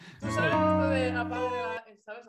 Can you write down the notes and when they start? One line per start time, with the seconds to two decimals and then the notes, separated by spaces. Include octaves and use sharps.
0.23 A2 C#6
0.52 F#2 D#4
1.31 B4